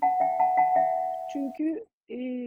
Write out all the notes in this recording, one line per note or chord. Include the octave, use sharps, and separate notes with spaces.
F#5 A5
E5 G5
F#5 A5
F#5 A5
E5 G5